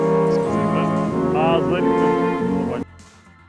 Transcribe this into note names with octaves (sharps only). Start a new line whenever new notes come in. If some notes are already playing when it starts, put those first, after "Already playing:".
Already playing: E3 G3 A#3 C#4
A2 E3 G#3 C#4 F4
E2 C#3 F#3 A#3
F3 A#3 C#4 F4 A4
F#2 C#3 F#3 A#3